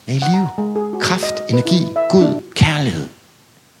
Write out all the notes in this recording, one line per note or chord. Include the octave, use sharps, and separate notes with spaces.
F#5
A#5
G#3
G#4
F#4
D#5
D#5
B4
E4
E5
D4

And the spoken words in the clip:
Jeg er i live. Kraft, energi, Gud, kærlighed.